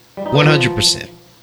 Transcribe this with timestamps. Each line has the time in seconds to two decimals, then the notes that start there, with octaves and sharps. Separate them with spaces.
0.17 G3
0.26 D#4
0.34 B3
0.42 F3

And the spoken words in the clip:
100%.